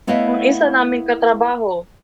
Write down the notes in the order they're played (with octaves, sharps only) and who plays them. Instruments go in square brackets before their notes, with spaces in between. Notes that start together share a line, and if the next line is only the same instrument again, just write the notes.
[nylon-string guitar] A3 B3 E4 C#5 D#5 F5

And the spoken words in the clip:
ang isa naming katrabaho,